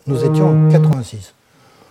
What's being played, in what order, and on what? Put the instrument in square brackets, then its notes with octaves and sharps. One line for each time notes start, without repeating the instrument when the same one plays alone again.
[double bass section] D#3